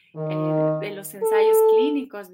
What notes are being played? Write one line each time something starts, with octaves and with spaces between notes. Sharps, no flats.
D#3
A4